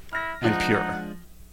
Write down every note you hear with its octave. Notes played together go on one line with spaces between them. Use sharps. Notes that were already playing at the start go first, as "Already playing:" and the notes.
E4 F6 A#6
F3 G#3 D4 D#4 F4 F#5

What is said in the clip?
and pure.